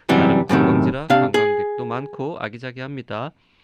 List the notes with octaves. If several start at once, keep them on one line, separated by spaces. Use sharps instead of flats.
F#2 C3 E3 G3
F#2 A2 C3 D#3
C3 D4 F5
G#4